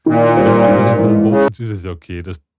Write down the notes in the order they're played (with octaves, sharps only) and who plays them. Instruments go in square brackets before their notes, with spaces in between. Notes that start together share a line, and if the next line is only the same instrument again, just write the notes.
[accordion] A#2 [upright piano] D#3
[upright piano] G3 C4 D#4
G#2
E3 G#3
[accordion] C#3